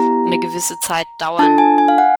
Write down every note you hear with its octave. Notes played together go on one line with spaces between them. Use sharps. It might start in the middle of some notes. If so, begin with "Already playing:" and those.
Already playing: B3 E4 G4 A#5
D4 F4 A4 A5
G#5
G#5
F5
F#5